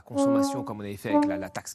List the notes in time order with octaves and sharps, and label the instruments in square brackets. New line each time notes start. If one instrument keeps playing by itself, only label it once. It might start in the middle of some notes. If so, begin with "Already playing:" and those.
[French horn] C#4
D4